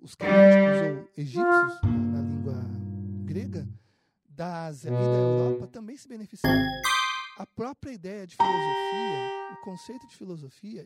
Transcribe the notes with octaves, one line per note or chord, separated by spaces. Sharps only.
G3 D5
F4
G2 A#2 A#3
B2
G#1 C4 G#6
C6 D6 D#6 G6 B6 C7
G4 A#5